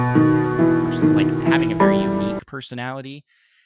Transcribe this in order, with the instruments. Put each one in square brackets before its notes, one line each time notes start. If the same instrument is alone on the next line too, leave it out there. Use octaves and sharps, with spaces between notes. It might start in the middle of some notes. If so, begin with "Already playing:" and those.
Already playing: [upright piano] B2
D#3
E3
D#3
E3
G3